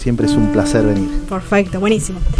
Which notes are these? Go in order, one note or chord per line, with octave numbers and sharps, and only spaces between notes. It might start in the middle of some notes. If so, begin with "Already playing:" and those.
D4